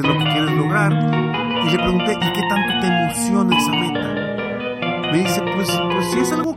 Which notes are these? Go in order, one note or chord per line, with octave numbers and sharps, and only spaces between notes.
D#3 B4 D#5
F#5
D5 F5
D#3 F#4
F4
A#3
F#4 A#4
A#3 G#4 B4
B4
A#4 D5
F5
F3 B4 D#5
D5 F5
F3 F#5 A#5
A#5
G#5
A#3 F#5
F5 G#5
A#3
D3 G#5 B5
F#5 A#5
G#3 A#4 D5
A#4 D5
B3 A#4 D5
B4 D#5
F3 D5 F5
D#5 F#5
F3 D5 F5
A#4 D5
F3 D5 F5
G#4 B4
B3 F#4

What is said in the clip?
es lo que quieres lograr. Y le pregunté, ¿y qué tanto te emociona esa meta? Me dice, pues, pues si es algo